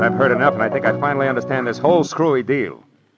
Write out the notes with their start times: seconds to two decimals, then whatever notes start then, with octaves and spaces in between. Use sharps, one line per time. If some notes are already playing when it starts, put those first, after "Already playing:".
Already playing: A#1 G#2 F#3
0.08 F#5
0.34 D#5
0.46 C#5
0.60 D#5
0.72 C#5
0.84 B1 B2 F#3 C#5
1.87 C#3 F#3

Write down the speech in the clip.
I've heard enough, and I think I finally understand this whole screwy deal.